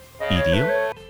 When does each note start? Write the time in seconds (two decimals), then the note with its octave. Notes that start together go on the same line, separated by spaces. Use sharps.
0.20 C#3 D#5
0.36 C#5
0.53 A3 B4
0.69 C#5